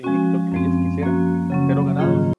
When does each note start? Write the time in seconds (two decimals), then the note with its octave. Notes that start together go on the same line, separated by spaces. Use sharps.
0.03 F3 G#3 C#4 F#4
0.52 F#2 F3 C4
1.01 F3 A#3 C#4 F#4
1.50 C#3 F#3 C#4
1.99 G#2 D#3 A#3 F4 G#4